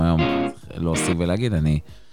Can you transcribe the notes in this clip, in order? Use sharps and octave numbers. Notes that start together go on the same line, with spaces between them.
B2 G#3 C#4 F4
D#3 G3 A#3 D#4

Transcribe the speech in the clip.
היום, צריך להוסיף ולהגיד, אני